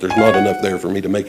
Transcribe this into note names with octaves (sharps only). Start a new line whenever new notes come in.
G#5
F5
C#5
F#5